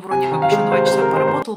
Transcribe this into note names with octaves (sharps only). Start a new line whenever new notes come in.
C3 G#5
D#3
F5
G#3
C3 C5
C3 C5
A#4
D#3 C5
C5